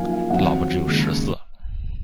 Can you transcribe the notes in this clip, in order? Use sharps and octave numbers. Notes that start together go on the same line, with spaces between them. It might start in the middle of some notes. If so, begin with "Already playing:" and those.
Already playing: F#2 F3 A#3 D#4 F5 G#5
F5
F2 D#3 F#3 C4 F#5
D#2 C#3 G#3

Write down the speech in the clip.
他老婆只有十四。